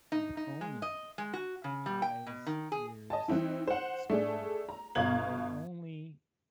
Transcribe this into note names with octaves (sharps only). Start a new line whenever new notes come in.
D#4
D#4
G#3
D#5
G#3
F#4
C#3
G3
G5
B2
D#3
G#4
D#5 G#5 A5
E3 C4 D#4 E4
C5 F#5
A3 D4 G#4
A#5
G1 B2 F5 A#5 G#6 F#7